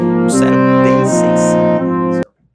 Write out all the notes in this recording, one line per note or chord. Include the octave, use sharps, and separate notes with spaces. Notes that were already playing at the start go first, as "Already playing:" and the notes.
Already playing: G#2 F3 A#3
C3 G3 C4
A#2 F3 C4 D#4
G#2 F3 C4